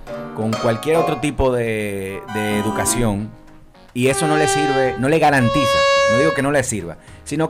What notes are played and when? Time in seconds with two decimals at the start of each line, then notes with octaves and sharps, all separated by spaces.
0.07 D#2 B2 D3
0.53 C#4 D#5 F#5
0.94 C#3 G3 B3 F4 C#5
2.09 G3
2.28 F#5 G5 B5
2.50 C#2 G#3
2.70 G4
2.86 A2 F4
4.09 G4
5.41 C#5